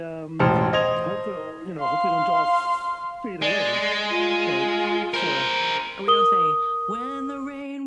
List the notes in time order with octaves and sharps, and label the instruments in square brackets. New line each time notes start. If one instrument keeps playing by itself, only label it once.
[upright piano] E1 A1 C5 A5 F6
C5 D#5 G#6 F7
[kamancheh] F5 C6
[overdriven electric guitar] G#3 [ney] D5
[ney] F4
[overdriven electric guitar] A#4 C5
[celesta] A#4 D#6 G7